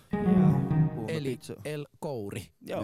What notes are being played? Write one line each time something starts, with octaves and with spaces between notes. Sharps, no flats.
G#3
F#3
D#3
C#3
D#3